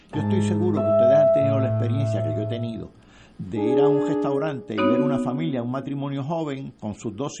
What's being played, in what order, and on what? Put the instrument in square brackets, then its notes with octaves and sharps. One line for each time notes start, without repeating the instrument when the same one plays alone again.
[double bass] G#2 [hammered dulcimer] A5
[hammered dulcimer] E5
[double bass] A2
[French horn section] D4 G#4
[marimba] B3 C4 D#4 F#4 C#5